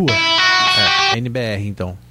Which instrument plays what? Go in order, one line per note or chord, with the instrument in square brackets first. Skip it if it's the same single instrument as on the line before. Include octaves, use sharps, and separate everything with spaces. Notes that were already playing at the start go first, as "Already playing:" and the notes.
[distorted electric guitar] E4
F#4
F#4
G4
G4